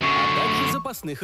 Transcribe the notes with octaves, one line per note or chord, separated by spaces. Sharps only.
F#2 D3 C#6